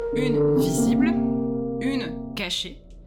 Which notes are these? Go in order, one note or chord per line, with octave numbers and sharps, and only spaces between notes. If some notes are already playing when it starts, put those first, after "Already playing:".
Already playing: A#4
D3
D3
C3
A#3
C3